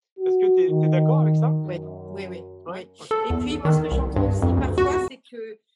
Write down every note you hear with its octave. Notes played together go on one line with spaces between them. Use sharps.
F#4
D#3
F#2
A4
E2
D#3
C2
G2
F2
D2
F#4